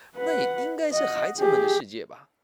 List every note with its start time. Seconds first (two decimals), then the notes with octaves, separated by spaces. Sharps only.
0.15 B4 F#5
0.92 D#5 F#5
1.37 G4 G#4